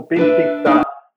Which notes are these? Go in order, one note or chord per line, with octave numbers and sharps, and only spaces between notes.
D4 B4 E5
D4 D#4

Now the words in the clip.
O pênis tem que estar